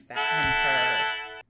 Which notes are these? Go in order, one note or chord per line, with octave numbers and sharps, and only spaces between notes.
E4 A4 F#5